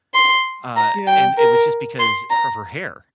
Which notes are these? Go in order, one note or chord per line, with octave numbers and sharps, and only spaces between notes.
C6
A#5
G5
A#4
C6
A#5